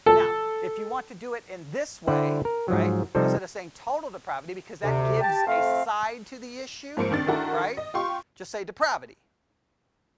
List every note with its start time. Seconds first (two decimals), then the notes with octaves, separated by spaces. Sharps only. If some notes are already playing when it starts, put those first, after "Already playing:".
0.06 A4
2.08 D3 E4 C5 D5 F#5 G5
2.45 A#4
2.68 G#2 F3 F#3
3.15 C3 F3 G3 C4 D#4 A4
4.83 D2 C3
5.21 G4 A5
5.47 F2 A3 C4 F5
6.97 G#2 F3 A#3 C5 C#7 D7
7.11 C2 D#3 D4 A6
7.27 D#3 D4 E4 F#4 A4 A#4
7.77 D#5
7.94 F4 G4 C6 C#6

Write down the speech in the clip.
Now, if you want to do it in this way, right, instead of saying total depravity, because that gives a side to the issue, right, just say depravity.